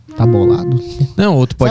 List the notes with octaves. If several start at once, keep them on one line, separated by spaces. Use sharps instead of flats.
D#4
F4